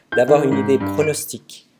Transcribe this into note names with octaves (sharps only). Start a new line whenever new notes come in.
G6
D#3
G#2
G2
D7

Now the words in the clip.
d'avoir une idée pronostique.